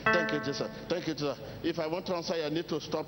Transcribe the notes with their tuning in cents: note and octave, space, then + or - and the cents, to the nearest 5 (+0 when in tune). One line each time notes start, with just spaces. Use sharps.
A3 +0 E5 -20